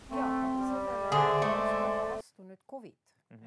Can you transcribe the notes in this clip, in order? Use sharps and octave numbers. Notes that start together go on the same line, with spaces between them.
A3 C4
G3
D3 G#4 C5 D5 E5
G#3 A3